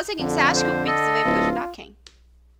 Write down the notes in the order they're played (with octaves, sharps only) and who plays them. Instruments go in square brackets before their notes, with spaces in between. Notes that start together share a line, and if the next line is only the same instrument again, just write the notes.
[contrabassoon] F2 [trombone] D3
[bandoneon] C5
A4 D#5
[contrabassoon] D1 [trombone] F4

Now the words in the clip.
a seguinte, você acha que o Pix veio para ajudar quem?